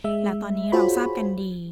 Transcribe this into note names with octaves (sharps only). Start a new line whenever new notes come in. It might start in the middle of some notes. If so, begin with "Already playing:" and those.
G#3 E5
F4 F#4 G#4 C5 C#5 B5